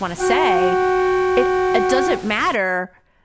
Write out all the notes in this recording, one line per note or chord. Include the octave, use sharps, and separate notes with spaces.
F#4 F#5 G5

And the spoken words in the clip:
want to say it, it doesn't matter.